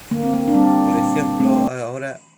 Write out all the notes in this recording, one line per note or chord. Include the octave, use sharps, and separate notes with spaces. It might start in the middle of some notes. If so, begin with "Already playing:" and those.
D3 A#3
C4
A#3
D4
G3 C4
A#2
A3 C4